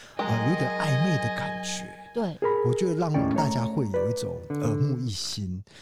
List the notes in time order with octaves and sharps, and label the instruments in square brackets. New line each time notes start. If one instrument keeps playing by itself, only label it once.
[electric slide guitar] F#3 A#4 G5 [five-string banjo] G#3 [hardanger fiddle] D#5 [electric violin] G#5
[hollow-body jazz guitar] G#4 A#4 B5
D#2 A2 C#4 D5 G5
A3 C#5 A#5
B4 D5
D3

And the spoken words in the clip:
呃有点暧昧的感觉，对，我觉得让大家会有一种耳目一新，